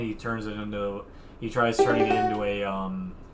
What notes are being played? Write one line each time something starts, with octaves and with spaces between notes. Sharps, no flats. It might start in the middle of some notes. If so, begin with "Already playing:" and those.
G4
D4
G4
F#4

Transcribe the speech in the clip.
He turns it into he tries turning it into a um